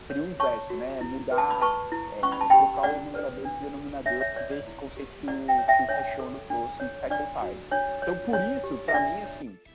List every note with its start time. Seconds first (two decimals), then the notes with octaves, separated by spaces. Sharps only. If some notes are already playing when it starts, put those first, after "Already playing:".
Already playing: F#4
0.10 C#5
0.40 C#5 A5 C#6
0.70 F#4
1.01 E4
1.31 B4
1.38 A5
1.50 B5
1.61 B4 A5 C#6
1.92 E4
2.23 C#4 C#6
2.32 B5
2.41 A5
2.50 G4 G5 B5
2.83 C#4 D5 F#5
3.15 B4
3.45 D4
3.75 A4
4.06 D4 C#5 E5
4.21 C#5 E5
4.36 C#5 D5
4.51 D5
4.67 E4
4.97 G4
5.28 E4 D5 F#5
5.48 E5 G5
5.58 C#5
5.68 E5 G5
5.89 D4 C#5 E5
6.20 A4
6.50 D4
6.80 C#5
7.10 D4 D5
7.42 F#4
7.72 D4 C#5
8.02 C#5
8.33 D4 C#5
8.64 G4
8.88 E5
8.94 D4 D5
9.24 C#5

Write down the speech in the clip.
Seria o inverso, né? Mudar, é, trocar o numerador do denominador desse conceito que o, que o Taishono trouxe de cycle time. Então, por isso, para mim, assim,